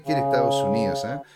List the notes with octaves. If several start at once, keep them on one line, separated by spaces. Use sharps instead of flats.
C#3